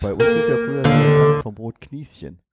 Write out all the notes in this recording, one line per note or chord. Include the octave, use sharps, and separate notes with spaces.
A#3
D#2 D3 F5